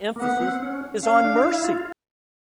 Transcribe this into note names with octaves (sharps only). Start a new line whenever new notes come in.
A#3
B3 F#5
B3
C4
C#4
C#4 F5
D4
E4
F4